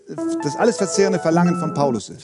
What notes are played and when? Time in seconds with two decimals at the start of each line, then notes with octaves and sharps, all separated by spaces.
0.18 E4
0.40 A5
0.60 B4
0.79 E5
0.94 A4
1.15 F#5
1.32 F3
1.46 E6
1.65 G#3
1.82 A#3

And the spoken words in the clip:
das alles verzehrende Verlangen von Paulus ist.